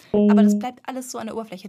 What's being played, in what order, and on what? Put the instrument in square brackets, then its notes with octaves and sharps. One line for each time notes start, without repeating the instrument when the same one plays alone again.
[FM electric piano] G#3